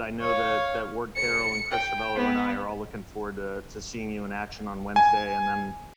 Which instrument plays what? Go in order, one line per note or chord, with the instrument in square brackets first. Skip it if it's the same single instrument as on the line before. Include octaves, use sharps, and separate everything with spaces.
[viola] C#5 F5
[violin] C#7
G5
B3
[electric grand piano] G#5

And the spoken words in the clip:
I know that that Ward Carroll and Chris Cervello and I are all looking forward to, to seeing you in action on Wednesday, and then